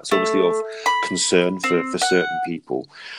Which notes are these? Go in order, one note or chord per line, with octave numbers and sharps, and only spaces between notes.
A3
B5
C4
F#5